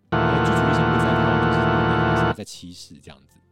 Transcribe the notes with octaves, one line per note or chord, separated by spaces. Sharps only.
D#2 A#2 E3 A3 F4 F#5